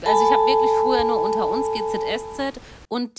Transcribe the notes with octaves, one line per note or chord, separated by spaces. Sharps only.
A4 G#5 A5 B5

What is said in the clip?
also ich habe wirklich früher nur unter uns GZSZ und